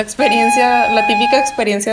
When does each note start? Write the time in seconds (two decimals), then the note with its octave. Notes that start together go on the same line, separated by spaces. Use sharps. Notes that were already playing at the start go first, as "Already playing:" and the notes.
0.20 G#5
0.71 G#5